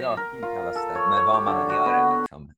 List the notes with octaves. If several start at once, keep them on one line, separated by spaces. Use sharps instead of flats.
A#4
F4
A4
C#5
C#5
G4
D3
F#4
B3